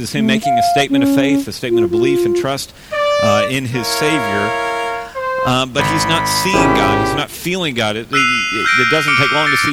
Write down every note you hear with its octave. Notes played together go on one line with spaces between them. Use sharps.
A3
F5
C#4
F4
F4
D5
E4 A#4 C#5 F5
C5
G#1 B5
G#1 B2 C#4 E4 G4
E6 F#6 B6 C7 D#7 F7
F6 G6 A#6 D7
D6 F6 C#7 D7 G7
A6 C#7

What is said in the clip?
is him making a statement of faith, a statement of belief and trust uh, in his Savior. Um, but he's not seeing God. He's not feeling God. It, it, it doesn't take long to see